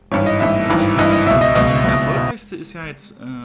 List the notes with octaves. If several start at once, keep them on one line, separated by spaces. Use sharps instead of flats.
G#1 G2 E3 C#5
D#5
G#1 G2 E3 E5
G#1 G2 E3
G#1 G2 E3 D#5
D#5
C#2 B2 E5
D#5
C#2 B2 D#5
C#2 B2
B2